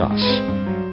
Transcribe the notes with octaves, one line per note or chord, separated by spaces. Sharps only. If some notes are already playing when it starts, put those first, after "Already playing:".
Already playing: G#2
G#3
B4
C4 C5
G2
F#3